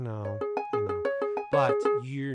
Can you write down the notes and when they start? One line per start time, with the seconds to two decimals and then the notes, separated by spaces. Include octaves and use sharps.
0.25 C#5
0.41 G#4
0.57 G#5
0.73 G#4
0.89 G#4
1.05 C#5
1.22 G#4
1.37 G#5
1.53 C#5
1.69 G#4
1.85 G#4